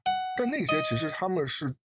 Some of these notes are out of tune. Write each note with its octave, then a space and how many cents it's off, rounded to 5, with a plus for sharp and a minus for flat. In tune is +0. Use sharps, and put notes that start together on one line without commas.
F#5 +10
D#5 +5